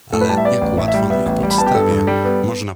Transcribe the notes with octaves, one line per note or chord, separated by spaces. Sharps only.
A2 A4
B4
G3 A5
E5
B3 D5
A1
A2 E5
E5
G3
B3 E5
A1
G3
B5
B3 A5
G4
G2 A4
G2
G3
B3